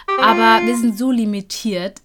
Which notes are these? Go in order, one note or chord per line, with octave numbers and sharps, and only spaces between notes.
G4
C4
F4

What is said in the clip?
aber wir sind so limitiert.